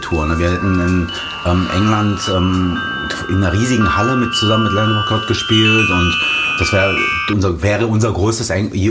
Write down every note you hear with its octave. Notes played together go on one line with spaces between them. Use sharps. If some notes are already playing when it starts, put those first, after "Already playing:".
Already playing: D6 G6
E7
C#6 F6
F#7
F7
C#6 E6 G6
F#7
D#6 G6
D6 F6
F#7
D6 F#6
G7
F#7
E7
D#7
D#6 F#6
D#7
D7
D7
D6 G6 C#7